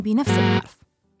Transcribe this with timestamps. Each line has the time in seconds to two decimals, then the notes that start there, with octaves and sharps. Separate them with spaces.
0.26 G#2 F#3 A#3